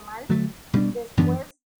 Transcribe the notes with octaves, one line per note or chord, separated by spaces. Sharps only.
D3 F#3 A3
B2 G3 D4
F#2 E3 B3 D4